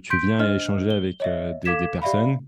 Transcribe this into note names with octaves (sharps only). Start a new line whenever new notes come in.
C6 G6 B6 D7
D4 C5 D#5 F6
G7
C#5 D#5 E5
A4 F5 D6 G#6 B6 E7
G4 D5 E5 F5 B5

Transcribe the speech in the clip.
tu, viens échanger avec des, personnes